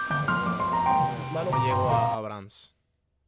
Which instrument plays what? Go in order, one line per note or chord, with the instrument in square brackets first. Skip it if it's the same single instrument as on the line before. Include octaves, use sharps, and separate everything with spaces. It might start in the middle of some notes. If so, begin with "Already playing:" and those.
Already playing: [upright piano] D6 G6
[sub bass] D3 [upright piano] D6 G6
[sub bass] F3 [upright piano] C6 F6
[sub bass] F3 [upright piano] D6
[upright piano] C6
A#5
G5 C6
[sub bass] C3
C3
[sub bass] A#2 [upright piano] A#5 D6
[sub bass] G2 [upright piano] G5 C6
[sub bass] C3
[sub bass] A#2 [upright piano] F5 A#5